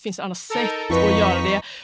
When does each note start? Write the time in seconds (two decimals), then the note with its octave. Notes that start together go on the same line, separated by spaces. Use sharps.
0.50 D#4 A4 A#4
0.90 F2 D#4 E4 B4 D#5 C#6 B6